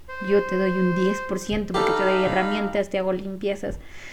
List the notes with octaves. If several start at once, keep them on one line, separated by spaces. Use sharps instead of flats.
C5
D#4 G4 A4 F5 B5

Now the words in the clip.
Yo te doy un 10% porque te doy herramientas, te hago limpiezas,